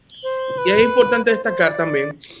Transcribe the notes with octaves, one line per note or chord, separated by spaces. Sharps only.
C5
B4
C5
C5
D5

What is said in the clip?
Y es importante destacar también,